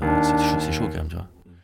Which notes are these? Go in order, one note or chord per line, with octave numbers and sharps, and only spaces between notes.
D#2 D4